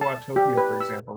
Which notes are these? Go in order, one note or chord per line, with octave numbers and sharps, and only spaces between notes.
A5
G4
B4
E6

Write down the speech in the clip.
Watopia, for example.